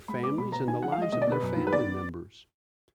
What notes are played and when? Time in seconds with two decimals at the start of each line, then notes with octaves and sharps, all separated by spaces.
0.08 G#3 B5
0.23 B3 D6
0.38 B2 B5
0.52 B3 A#5
0.68 D#3 G#5
0.83 F3 F#5
0.92 F5
0.98 G#3 D#5
1.12 B2 D#5
1.22 D5
1.27 B2 B4
1.42 F#2
1.57 D#3
1.67 B4
1.72 B3 D5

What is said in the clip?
families and the lives of their family members.